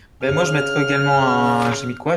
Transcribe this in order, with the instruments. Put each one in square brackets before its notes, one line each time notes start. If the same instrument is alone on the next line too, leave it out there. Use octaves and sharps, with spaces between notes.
[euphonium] C#3 [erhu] F6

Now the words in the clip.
Ben moi, je mettrais également un. J'ai mis quoi?